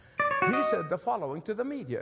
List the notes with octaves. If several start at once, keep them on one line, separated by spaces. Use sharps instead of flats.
D5
C#5
F#4
D#5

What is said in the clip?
He said the following to the media.